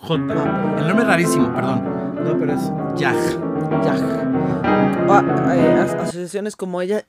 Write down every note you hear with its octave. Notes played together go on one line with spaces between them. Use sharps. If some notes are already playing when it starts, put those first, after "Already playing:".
C#3
E3 A3
G3
A#3 D#4
A3
C4 E4
E3
A3 C4 F4
B2
G3 B3 E4
C#3
F#3 A3 D4
C#3
F3 A3 D4
C3
E3 G3
D#3
G#3 C#4 F#4
F3
A#3 D#4 G4 A#4
E3
A3 C#4
D#3
G3 A#3 C#4 E4
C3
E3 A3
C3
D#3 F#3
B2
G3 B3 D#4 G#4
C#3
F3 G#3
C#3
E3 A3 D4 F#4
C3
F3 G#3 B3 D#4
G#3
B3 E4 G#4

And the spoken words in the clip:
Ah, perdón. El nombre es rarísimo, perdón. No, pero es Yaj. YAG. Asociaciones como ella.